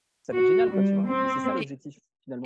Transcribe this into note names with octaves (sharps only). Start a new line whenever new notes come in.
F#4
G3
C4